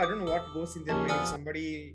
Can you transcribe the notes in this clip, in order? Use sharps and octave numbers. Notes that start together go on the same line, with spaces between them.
D6 D#6
A4
A#1 D#2 C#4 A5
F3 B3 A4 D5 G#5 C#6 F6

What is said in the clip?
I don't know what goes in their mind if somebody